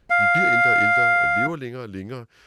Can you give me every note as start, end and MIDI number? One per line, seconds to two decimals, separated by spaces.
0.10 1.46 77